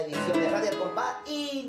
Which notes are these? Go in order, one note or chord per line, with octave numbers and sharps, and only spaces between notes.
A2 D3 G#3 C#4 B4 C#5
A3 D4 E4
G#4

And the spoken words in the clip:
edición de Radio Al Compás y